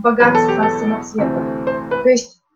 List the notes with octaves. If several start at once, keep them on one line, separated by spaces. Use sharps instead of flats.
E2 B2 F#3 B3 B4
A4
G4
A4
D2 C3 E3 A3 C4
C5
B4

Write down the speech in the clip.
богатства самоцветов. То есть